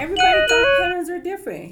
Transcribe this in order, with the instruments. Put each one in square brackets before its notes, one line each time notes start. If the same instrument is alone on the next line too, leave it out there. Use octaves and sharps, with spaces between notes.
[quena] F#5 [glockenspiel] F#6 D#7 F#7
[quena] D#5
[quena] A#4 [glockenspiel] F#6 D#7 F#7
[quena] C#5